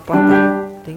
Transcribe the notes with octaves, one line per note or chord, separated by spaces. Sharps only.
G3 D4
G4